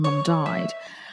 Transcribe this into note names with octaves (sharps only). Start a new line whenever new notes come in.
C#5
E5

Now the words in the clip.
mum died.